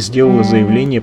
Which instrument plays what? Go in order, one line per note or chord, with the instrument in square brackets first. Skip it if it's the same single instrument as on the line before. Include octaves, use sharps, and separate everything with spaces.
[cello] G3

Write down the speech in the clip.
сделало заявление